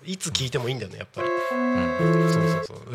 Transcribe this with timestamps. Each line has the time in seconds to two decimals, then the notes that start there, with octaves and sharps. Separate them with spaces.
1.18 F4 C5 C#5 E5
1.50 B3
2.00 E3 F4 A4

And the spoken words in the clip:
いつ聴いてもいいんだよねやっぱり。うんうん。そうそうそう。